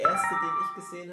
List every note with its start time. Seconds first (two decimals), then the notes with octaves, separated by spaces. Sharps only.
0.05 E6
0.14 G5
0.24 A#5
0.33 D6